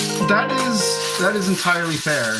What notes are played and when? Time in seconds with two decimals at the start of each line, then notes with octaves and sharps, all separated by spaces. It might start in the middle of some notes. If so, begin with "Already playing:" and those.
Already playing: G#2 D#3 G#3
0.09 A#4
0.20 C5
0.49 C5
0.80 A#4